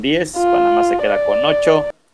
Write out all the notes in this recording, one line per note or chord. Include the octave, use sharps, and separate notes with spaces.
F4
D5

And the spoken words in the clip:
10, Panamá se queda con 8,